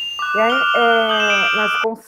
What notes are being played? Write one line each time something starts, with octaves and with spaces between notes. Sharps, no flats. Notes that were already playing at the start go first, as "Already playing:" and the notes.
Already playing: F7
D6 F#6
D6 F6 G7
D#6 F#6
D#6 G6 F#7
E7
D7